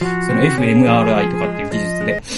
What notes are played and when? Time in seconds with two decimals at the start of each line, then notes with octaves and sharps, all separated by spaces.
0.01 F3 F#4
0.30 C3
0.58 C#4 G#4
0.87 F3
1.15 F3
1.44 G#3
1.72 F3 D#5
2.01 G#3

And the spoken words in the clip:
その fMRI とかっていう技術で。